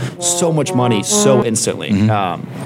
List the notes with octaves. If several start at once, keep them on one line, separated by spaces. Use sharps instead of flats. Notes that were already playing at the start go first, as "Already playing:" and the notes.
F3
F#3
G#3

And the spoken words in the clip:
so much money so instantly, um,